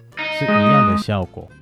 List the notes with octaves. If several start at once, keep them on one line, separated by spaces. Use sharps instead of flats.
D#4
G#3 D#5